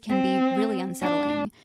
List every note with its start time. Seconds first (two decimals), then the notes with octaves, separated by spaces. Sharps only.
0.10 C4
1.01 D4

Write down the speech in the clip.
can be really unsettling.